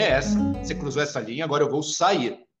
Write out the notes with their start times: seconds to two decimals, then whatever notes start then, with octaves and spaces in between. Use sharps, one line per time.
0.10 G#1
0.24 G#3 B3
0.39 F#2 C#4
0.54 G#1 B3
0.68 F#3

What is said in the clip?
é essa, você cruzou essa linha, agora eu vou sair.